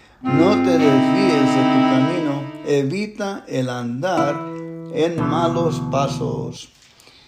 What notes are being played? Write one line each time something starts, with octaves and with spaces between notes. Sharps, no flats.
G#2 C4 F4
D3 D#4 E4
E3 E4
D2 B2 E3